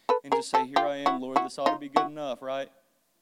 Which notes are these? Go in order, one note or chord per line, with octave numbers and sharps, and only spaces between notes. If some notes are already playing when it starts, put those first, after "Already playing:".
A4 B4
G#4 A#4
G4 A4
F4 G4
E4 F#4
E4 F#4
D#4 F4
E4 F#4